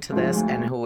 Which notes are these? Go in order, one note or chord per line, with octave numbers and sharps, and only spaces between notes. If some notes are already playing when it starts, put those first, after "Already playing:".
G#2 F3
D2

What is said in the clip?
to this and who